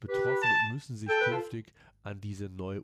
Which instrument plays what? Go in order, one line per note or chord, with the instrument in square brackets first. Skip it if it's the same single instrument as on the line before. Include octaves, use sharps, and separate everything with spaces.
[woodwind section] G4 B4
[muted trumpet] A5
[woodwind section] A4 [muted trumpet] G5
[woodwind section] B4
F4 A4